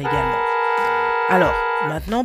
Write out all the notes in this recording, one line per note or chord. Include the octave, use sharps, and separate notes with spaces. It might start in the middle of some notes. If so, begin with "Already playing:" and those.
G#4 A#4 B4 F#5 A5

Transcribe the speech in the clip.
également. Alors, maintenant